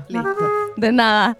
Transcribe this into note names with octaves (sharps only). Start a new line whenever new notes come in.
A#3
G4
G#4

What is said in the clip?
Listo. De nada.